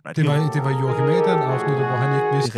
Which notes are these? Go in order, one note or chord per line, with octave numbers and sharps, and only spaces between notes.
A2 F#3 A#3 G4 A4
G#4 A#4
D#3 G#3 G#4 A#4
G4 A4
A2 F3 G#3 F#4 G#4
F#4 G#4
D#3 G#3